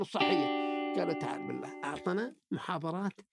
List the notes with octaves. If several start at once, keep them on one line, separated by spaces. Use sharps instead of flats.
D4 F#4 G4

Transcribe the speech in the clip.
الصحية قالوا تعال بالله أعطنا محاضرات